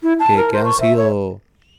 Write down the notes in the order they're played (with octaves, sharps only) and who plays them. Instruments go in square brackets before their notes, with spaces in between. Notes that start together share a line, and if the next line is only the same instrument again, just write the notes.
[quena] E4
A5
A#4
C5
C#6
E5
C#5